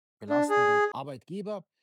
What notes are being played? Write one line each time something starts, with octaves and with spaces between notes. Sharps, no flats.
D4
G#4